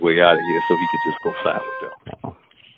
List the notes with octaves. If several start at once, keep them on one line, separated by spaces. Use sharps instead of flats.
G#5
A#5
C5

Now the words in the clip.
way out of here so he can just go sign with them.